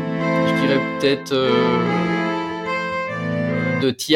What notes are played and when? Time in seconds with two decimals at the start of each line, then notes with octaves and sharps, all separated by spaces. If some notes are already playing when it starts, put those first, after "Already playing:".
Already playing: E3 A3 C4 E4
0.20 C5
1.44 F3 A3 E4 A4
1.84 G#4
2.25 A4
2.67 C5
3.08 A2 E3 B3 D5
3.50 C5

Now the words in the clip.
je dirais peut-être euh, de T.